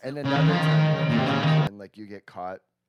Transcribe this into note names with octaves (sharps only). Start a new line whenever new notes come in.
C#3
D#3
F3
D#3
C#3
A#2
C3
C#3
D#3